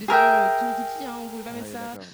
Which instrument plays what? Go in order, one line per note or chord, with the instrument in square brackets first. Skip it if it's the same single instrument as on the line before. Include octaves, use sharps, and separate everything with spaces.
[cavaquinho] G#4 A#4 E5 G5